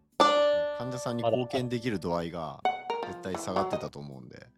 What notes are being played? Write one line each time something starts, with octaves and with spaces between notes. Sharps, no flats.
D4 D5
F#5
A#4
F3
E3
F#3
D#5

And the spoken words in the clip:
患者さんに貢献できる度合いが絶対下がってたと思うんで。